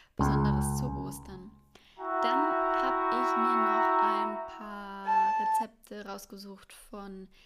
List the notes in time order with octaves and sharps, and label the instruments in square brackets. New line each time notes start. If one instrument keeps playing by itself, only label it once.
[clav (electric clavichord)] C#2
[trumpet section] E4 F#4 E5 G5 A#5
[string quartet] A5